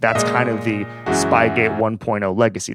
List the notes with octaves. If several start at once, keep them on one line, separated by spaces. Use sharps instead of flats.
E5
A#2 G#3 D#5
F#2 E3 G#3 F#4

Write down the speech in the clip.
That's kind of the Spygate 1.0 legacy.